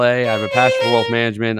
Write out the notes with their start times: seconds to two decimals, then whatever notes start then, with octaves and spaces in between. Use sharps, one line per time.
0.25 C#5
0.52 C5
0.81 A#4